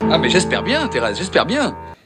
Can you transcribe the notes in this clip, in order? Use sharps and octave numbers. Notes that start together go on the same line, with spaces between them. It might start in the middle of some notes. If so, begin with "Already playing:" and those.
E2 C3 E3 A3